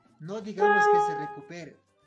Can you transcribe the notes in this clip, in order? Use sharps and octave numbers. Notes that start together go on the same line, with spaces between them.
G#4